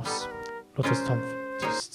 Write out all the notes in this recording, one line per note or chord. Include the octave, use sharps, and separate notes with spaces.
G3 B3 D#4 A4
B4
A#4
G#3 C#4 F4 A#4 C5
A#3 D#4 G#4 C#5